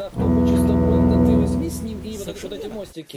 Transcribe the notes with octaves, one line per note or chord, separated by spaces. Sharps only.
B1 E2